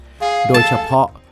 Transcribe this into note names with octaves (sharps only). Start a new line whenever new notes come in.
G#4 F5
A4 A5